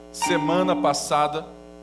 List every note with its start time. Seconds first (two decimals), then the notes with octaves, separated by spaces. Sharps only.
0.22 D4 G5 A#5